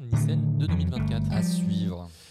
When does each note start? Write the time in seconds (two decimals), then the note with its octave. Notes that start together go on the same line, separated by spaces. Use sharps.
0.12 A2 D3 D#3 A3
0.68 F2 E3 F#3
0.96 G1 A3
1.32 F3 G3